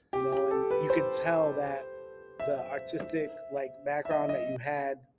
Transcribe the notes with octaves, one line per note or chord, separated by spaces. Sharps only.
G4
G4
A4
B4
C5
E5
E5
D#5
D#5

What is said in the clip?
you know, and you could tell that the artistic like background that you had